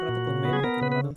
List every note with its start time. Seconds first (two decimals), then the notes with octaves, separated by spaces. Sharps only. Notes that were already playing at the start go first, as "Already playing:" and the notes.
Already playing: F#4
0.09 A#2
0.27 C#3
0.45 B3
0.53 G#4
0.63 B3 A#4
0.82 C#3 B4
0.92 B4